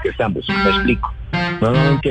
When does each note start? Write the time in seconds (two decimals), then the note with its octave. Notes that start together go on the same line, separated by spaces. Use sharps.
0.49 G3
1.33 F3
1.75 D#3